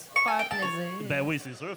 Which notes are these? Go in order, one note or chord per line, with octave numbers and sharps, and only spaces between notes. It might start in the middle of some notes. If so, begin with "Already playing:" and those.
C#6
G#5
G5
A5
C#5